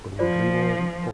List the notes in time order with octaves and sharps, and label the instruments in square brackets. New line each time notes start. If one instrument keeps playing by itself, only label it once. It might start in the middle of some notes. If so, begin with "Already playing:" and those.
[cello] F3 [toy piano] F4 C5 D5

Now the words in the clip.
con el rímel o